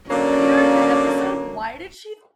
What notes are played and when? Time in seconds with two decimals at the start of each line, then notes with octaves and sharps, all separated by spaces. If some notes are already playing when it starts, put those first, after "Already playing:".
0.10 D3 F#3 A#3 C#4 D5